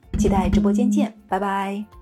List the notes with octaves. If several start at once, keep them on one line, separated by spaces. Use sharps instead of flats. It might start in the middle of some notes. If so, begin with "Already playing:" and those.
G3
G#3
G3
G#3
G3
G#3